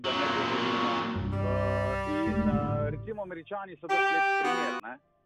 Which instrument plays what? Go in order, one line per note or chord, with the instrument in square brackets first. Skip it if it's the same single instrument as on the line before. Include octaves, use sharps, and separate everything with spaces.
[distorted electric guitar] A#2 F#3
[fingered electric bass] C2 G2
[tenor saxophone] G3
[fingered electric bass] E1 G#3 A3
G#1 A2 D3
[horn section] G4
B3 F4 F#4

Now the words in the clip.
da ne govorimo. Uh, in uh, recimo američani so dosti lep primer. Ne?